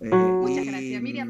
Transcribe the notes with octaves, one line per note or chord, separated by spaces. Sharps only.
F#3 F#4